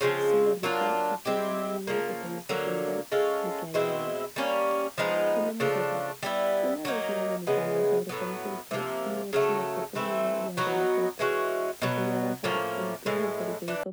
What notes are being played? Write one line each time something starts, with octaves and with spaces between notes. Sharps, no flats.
C#3 F3 G#3 C4
F#3 A#3 D4 F4
G#3 C4 E4 G4
C#3 F3 A#3
D3 F#3 A#3
G#3 C#4 F4 A4
B2 G#3 C4 E4
G3 A#3 C#4
F3 G#3 B3 D#4
C#3 F3 A3 D4
G3 B3 E4
F#3 A#3 D#4
C#3 E3 G#3 B3
A2 F#3 B3
C3 F3 A#3
C#3 F#3 A3
E3 A3 C4 E4
F#3 B3 D#4 F#4
E3 G#3 C#4 F#4
B2 F#3 B3
A2 F3 A#3 C#4
A2 E3 G#3
E3 D4